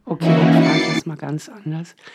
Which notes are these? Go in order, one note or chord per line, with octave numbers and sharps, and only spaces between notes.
E3 A#3 C#4 D#4 E4 F#4
D6 A6 C7 C#7